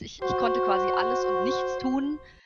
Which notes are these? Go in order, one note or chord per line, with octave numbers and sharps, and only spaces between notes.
F#4 C5